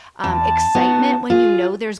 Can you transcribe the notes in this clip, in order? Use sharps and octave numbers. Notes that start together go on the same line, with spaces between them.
E2 A5
B3 D#4 F#4
F4 G#4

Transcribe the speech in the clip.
um, excitement when you know there's